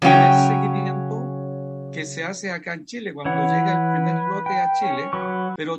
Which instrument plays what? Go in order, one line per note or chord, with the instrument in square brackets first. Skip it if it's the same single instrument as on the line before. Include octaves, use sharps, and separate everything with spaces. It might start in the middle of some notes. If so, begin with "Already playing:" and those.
[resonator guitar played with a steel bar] C#3 F#3 C#4 G5
[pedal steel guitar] E3 C#5 F#5 [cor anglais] B4
[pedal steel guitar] G5
[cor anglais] C#4
[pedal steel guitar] F#3 C#6 [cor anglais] B4